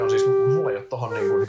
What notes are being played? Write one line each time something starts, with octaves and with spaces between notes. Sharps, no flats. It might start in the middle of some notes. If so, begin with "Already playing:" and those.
Already playing: G4
A#4
G4